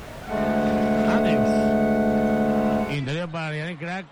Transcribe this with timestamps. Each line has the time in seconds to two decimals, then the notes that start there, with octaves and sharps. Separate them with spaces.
0.28 D2 G#3 A3 F#5